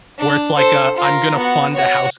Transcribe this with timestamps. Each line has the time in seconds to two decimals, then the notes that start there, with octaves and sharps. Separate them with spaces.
0.18 D4
0.57 A4 C5
0.96 F4 A#4
1.35 B3 F#4
1.74 F#4 C#5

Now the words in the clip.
Where it's like, uh, I'm gonna fund a house.